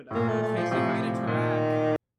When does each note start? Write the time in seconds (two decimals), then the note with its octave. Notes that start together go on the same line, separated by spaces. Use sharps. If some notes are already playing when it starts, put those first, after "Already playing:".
0.11 A2
0.15 A#2 A#3
0.28 A3
0.43 A3
0.57 F3
0.71 A2 C3 F3
1.00 F3
1.27 A#2 D#3